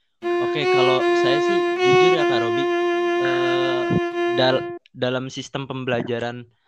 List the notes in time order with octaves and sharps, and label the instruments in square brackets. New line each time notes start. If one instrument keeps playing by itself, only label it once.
[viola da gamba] F4
F#4
F4
F#4
F4
F4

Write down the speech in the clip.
Oke, kalau saya sih jujur ya Kak Robi, uh, dal dalam sistem pembelajaran